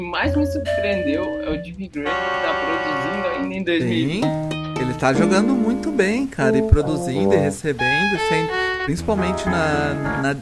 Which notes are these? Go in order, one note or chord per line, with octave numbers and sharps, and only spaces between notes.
F2 B3 C#5
D5 E5
D#4
E3 F3
F3 G3 C#4 F#4 G4
D#3
D#5
A4
G#3 A#3 D4 F4
A3
F3
G2
G#5
A4
F#4
E2
G#3 D#4 F4 G4 E5
E2 C#4 D#4 G#4 A4 G5 B5 G#6
G#3 E4 E6
G#1 D2 A#3 C#4 D4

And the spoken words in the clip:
mais me surpreendeu é o Jimmy Graham tá produzindo ainda em 2020. Sim, ele tá jogando muito bem, cara, e produzindo e recebendo, sendo, principalmente na, na,